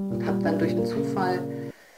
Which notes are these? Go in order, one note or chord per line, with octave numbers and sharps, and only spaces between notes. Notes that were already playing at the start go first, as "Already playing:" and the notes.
Already playing: G3
A#2
G3
D4
A#2
A#3
C#3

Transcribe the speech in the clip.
Und habe dann durch einen Zufall